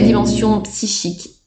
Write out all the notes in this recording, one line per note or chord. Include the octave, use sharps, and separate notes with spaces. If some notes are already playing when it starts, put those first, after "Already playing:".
Already playing: C2 A#2 G#3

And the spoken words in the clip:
dimension psychique,